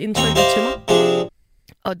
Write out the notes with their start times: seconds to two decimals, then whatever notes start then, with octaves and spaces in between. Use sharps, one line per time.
0.15 D#2 C4 G5 A#5 C#6
0.35 E4 G4 C5 D5 D#5 F5
0.88 C3 F3 D4 G#4